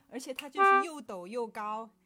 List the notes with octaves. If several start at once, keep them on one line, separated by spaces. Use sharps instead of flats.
G4